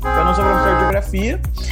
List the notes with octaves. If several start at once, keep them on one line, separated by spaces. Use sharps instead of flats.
C4 G#4
C4
D#4
G#4